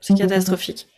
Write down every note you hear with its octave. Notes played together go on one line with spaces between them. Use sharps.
G3
F#3
F#3
F#3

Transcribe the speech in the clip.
catastrophique.